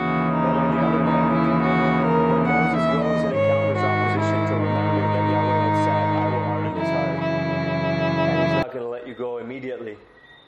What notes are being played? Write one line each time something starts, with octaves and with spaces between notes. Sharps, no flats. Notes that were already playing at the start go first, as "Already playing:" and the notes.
Already playing: D#2 C#3 E3 F#4
D#4
E4
D#4
E4
F#4
A#4
F#5
E5
D#5
G#2 D#3 C#5
F#4
E4
D#4
F#2 C#3 E3 E4
E4